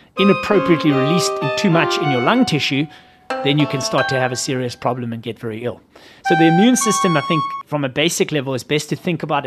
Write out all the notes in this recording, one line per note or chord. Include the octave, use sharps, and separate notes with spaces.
C5 D#6
C#4 C5
G4 D#5
D#5 A5
F4 G4
F#5
C4
A3
G5
G5
C#6